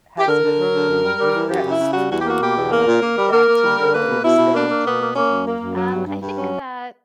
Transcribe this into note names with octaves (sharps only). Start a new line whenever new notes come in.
G4
D3 A#4
D3
F#3
D3
F#2
G3
G3
E3
F#2 G4
C#3
E4
C#3
G3 F#4
E2 F#4
G4
A#3 F#4
B2 G4
E2
A#3 A#4
A#2
A#3
G3
A#3 A#4
A#3
G3
D3
A#3 B4
B2
B2 E4
B2
A#3 D4
A#3
B2 B3
A#3
A#3 C#4
F#2
A#3
F#2
F#3
G2
G2
G2
F#3 C#4